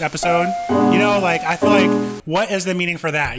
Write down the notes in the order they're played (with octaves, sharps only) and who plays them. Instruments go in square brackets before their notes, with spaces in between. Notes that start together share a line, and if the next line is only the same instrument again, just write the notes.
[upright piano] F5
B2 G#3 D4 F#5
F#5
B2 G#3 D4